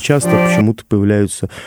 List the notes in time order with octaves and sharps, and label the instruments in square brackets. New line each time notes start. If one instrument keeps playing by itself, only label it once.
[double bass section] F3 [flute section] D4 G4 D5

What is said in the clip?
часто почему-то появляются